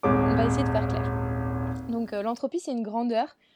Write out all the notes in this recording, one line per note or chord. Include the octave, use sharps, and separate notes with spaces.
D#1 G#1 G#3 C#5 D6